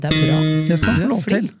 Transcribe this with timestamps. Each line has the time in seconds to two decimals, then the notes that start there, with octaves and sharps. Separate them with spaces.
0.11 D#3
0.82 F#2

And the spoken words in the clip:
Det er bra. Det skal han du få er flink.